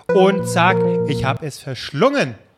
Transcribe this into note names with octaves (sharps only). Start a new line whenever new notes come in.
F3 B4
F3
A#2
A#2
F3 A#4
F3
A#2
A#2